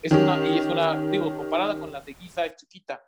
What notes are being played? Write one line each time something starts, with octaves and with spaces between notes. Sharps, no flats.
D#3 C#4 G4